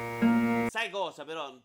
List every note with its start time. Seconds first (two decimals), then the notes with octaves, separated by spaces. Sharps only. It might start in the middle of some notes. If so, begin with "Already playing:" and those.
Already playing: A#2
0.22 A#3